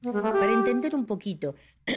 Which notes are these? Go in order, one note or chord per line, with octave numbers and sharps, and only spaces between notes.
B3
G#3
A3
G4